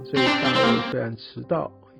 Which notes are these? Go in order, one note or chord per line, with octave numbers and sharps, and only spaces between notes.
C4
D4
C4
C4
A#3